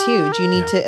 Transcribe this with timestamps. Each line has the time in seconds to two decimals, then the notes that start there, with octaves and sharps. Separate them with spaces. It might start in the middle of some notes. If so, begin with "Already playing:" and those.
Already playing: G4
0.32 A#4